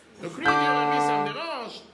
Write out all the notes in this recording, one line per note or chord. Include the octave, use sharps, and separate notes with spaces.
D3 D6 G6